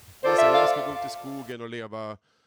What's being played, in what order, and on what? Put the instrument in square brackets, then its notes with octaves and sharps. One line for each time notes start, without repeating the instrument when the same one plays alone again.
[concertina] F4 A4 D5 [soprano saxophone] C5
[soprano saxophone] E5
F5